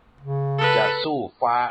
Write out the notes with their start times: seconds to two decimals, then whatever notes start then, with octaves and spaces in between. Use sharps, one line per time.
0.21 C#3
0.58 A4 B4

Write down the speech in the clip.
จะสู้ฟ้า